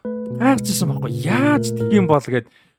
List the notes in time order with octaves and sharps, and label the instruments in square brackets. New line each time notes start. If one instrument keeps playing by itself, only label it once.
[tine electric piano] A3 B4
B2
G#3
C#3
A#2
A#2
A3 A#4
A2 A#4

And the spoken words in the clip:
гайхажсэн байхгүй. Яаж тгийм бол гэд